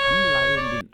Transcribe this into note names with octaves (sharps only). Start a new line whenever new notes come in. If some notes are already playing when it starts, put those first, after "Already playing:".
Already playing: C#5
D5